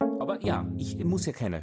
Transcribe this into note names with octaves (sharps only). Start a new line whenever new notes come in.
A3 A#3 C#4
F2 G#2